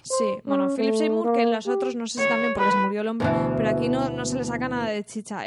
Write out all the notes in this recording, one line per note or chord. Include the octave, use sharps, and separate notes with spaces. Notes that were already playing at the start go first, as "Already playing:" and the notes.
C5
C#4
A3
A#3
G4
C#5
B4
D2 B2 E3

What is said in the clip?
Sí, bueno, Philip Seymour, que en las otras, no sé si también porque se murió el hombre, pero aquí no, no se le saca nada de chicha.